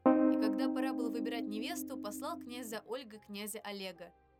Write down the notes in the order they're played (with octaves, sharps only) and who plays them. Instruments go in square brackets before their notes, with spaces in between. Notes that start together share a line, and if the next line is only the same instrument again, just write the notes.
[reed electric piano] C4 D#4